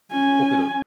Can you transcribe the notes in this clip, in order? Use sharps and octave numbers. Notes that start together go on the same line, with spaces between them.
C#4 G#5